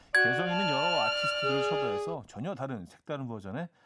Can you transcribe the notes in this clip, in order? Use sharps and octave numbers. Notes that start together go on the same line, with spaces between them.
F#4 D5 G#6
A5 F6
G#4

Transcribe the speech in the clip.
개성 있는 여러 아티스트들을 섭외해서 전혀 다른 색다른 버전의